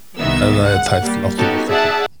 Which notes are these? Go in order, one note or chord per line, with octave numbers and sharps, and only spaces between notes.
C2 D#3 B3 E5 E6
G#3 F#5
G3 A#3
B3 C#4 D#4 F#4 G4 A4
G#4 D5 E5 F#5 A5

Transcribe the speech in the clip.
ef það er tæft, láttu bolt að koma